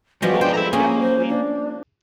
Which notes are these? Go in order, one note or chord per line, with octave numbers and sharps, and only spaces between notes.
F3 G3 G#3 B3 F#4
B3 D4 C5 G5
E4 A4 A#5
A#3 C#4 G#4 G#5
C5
D4